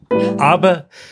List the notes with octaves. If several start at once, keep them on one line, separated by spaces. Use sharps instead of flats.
A2 G3 B4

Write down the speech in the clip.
Ja? Aber